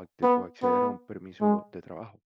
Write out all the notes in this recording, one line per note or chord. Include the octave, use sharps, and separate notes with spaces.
B3
B3
G#3